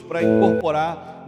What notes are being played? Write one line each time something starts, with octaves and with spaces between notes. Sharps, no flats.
A2 B4